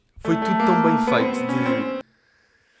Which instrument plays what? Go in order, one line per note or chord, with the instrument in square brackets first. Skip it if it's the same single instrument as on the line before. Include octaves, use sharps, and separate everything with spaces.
[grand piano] A3
A3
A#3
B3
C4
C#4
C4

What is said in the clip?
foi tudo tão bem feito de